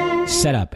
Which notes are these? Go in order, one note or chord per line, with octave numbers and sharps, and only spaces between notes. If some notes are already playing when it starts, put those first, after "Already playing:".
Already playing: D#2 D#3 F4